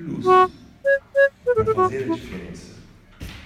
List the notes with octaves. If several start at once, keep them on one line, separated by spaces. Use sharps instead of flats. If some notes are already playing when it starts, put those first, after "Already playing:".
F#4
C#5
C#5
B4
A4
A4
F#4
E4